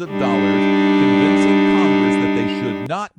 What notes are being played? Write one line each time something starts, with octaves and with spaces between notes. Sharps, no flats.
G3 D4 D#4